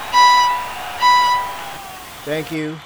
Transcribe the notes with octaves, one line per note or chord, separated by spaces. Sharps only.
B5
B5